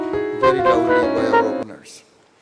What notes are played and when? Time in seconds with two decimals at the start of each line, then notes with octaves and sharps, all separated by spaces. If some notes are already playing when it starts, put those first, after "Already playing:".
Already playing: D#4 E4 F#4
0.13 G#4
0.43 F#4 C5
0.58 F4
0.65 C5
0.73 E4
0.87 D#4 B4
1.03 C#4
1.17 C4
1.33 A#4